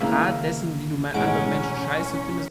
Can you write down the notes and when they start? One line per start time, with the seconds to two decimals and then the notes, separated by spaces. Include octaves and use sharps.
0.01 D#2 A#2 C#3 A#3 E4 E5 F5 A#5
1.14 A1 B2 E3 G#3 C#4 F#5 D7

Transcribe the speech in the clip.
Grad dessen, wie du andere Menschen scheiße findest,